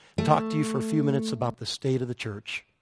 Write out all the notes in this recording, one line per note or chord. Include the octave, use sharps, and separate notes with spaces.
A3